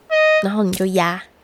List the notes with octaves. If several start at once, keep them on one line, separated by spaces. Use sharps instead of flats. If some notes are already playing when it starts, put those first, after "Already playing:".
D#5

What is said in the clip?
然后你就压，